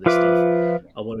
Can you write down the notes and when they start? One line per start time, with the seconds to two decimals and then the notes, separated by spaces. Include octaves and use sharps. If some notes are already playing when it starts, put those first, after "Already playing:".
0.06 F3 F4 B4 E5 D6